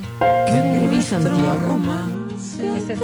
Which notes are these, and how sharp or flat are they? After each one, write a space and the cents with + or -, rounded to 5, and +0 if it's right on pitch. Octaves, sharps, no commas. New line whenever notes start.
C5 +10 F5 +0